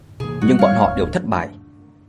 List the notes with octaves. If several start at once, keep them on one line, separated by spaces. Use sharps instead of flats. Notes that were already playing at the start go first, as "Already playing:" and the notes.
C3 E3 A#3 G#4
G3 G#3 F#4
C#5 F5
D1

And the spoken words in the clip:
nhưng bọn họ đều thất bại.